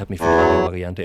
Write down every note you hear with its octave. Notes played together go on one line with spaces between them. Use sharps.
E2
F#3